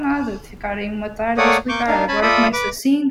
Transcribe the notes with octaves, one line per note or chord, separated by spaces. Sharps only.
A3 A#3 C#5 D5 F#5 D#6
A#3 C#6 D6 G6
D4 D#4 A#4 F5
C#4 G#5 A5 B5
F4 A4 D5 E5 B5 D#6
B4 D6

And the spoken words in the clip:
nada de ficar em uma tarde e explicar. Agora começa assim,